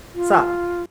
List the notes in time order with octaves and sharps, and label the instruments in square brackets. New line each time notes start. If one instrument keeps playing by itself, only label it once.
[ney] F4